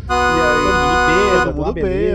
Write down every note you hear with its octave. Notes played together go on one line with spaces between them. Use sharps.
B3 F#4 C6 D#6 F#6